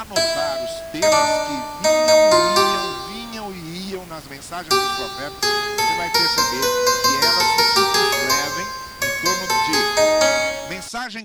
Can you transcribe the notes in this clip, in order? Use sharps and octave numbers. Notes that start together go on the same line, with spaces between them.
E4
D#4
D4
D#4
D#4
F4
G4
G4
G#4
A4
A#4
C5
B4
C5
C5
A#4
A4
A#4
G4
G#4
C#5
C5
C#5
C5
A4
G#4
D#4
C#4